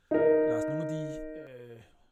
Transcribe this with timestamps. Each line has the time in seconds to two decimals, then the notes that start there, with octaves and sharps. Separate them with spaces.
0.11 D#4 A#4